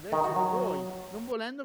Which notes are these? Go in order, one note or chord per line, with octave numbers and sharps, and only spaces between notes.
D#3
F#4
F#3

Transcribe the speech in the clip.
verso di voi, non volendo